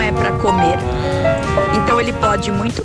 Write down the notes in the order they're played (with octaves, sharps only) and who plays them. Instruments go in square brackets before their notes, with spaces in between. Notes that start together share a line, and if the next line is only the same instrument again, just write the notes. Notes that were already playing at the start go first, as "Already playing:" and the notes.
Already playing: [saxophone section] B2
A#3
A#3
[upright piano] A#5
[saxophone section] B2 [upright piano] G5
[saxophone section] B2
C#4
[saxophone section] A#3 [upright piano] E5
[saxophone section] G4
[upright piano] D5
[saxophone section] C#4
[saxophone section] C#4 [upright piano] D6
[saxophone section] A#3
[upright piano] E6
[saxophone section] A#3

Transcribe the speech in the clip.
é para comer. Então ele pode muito